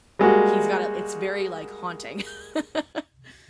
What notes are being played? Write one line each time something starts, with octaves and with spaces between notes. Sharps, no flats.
G3 G#3 A#3 F#4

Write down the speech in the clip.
he's got it. It's very like haunting.